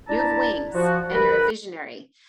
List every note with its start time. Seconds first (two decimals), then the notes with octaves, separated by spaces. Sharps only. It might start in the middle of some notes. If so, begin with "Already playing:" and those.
0.08 D4 E4 A5 A#5
0.74 F3 F#4
1.12 D2 A#4 B4 B5